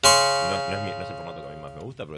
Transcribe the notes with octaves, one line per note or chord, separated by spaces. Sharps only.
C#3 C6 C#6